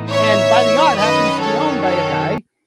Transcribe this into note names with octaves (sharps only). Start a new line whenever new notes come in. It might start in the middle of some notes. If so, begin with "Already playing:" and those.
Already playing: A2 E3 B3 D#4
C#5 E5
F#2 D#3 F#3 C#4 B4 D#5
A4 C#5
A4 C#5